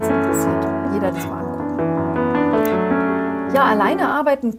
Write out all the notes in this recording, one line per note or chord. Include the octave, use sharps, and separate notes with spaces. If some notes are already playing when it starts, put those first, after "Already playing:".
Already playing: F#2 E3 A3
C#4
E3
F#2
A3
C#4
E3
F#2
B3
D4
E3
F#2
B3
D4
A3
F#3
C#4
G4
A3
F#3
C#4
G4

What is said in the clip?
es interessiert. Jeder das mal angucken. Ja, alleine arbeiten